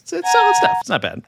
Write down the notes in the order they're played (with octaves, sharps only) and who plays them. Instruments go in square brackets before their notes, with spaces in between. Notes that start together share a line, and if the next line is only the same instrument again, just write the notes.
[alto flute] F#5 [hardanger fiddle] G#5 A#5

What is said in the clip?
It's, it's solid stuff. It's not bad.